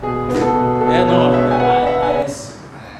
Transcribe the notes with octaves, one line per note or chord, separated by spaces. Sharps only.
B2 G#4
B3
A4
B2
B2 A4
B2 C#5
G#3 E5
G#5
B3 F#5
B3 E5
G#5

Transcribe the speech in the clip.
É, não, é AS.